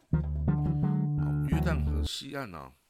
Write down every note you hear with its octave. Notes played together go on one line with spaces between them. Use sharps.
D2 D#3 F3
D3 F3 G3
E3 F#3
D3 F#3 G#3
D2
D2 E3 F#3
D3